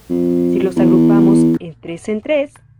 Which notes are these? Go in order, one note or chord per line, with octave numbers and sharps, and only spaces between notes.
F2
E2